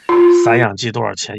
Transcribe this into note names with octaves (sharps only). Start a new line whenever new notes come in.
F4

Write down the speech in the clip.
散养鸡多少钱？